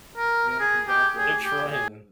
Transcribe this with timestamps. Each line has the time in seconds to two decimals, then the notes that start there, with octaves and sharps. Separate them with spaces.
0.17 A#4
0.49 A#4
0.60 G#4
0.88 G4
1.16 G#4
1.44 G4
1.72 G#4